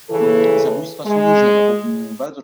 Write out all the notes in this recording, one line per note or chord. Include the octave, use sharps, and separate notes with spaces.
C#3 E3 A4
G#3